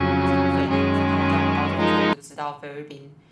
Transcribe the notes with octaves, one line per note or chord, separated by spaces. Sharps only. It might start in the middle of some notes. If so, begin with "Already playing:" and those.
Already playing: F2 C#3 F#3 C#4
F#2 D#3 G#3 C#4 G#4
F3 G#3 D#4 A#4